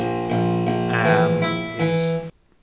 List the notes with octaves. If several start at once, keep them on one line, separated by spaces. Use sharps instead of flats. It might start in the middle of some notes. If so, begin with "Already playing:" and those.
Already playing: A#1 A#2
A#1
A#1
E3
E4
E3